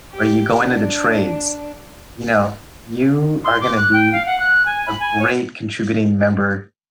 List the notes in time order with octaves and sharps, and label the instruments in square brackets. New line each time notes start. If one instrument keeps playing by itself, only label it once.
[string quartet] G4
D4
[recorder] C6
D6
F#6
G5
F5
F#5
F#6
G#5
B5
G#5
C#5